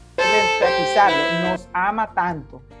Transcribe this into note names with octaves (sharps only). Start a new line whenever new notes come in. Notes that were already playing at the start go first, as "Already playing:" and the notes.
A4 C5
G4 C5
E4 B4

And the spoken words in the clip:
reenfatizarlo, nos ama tanto.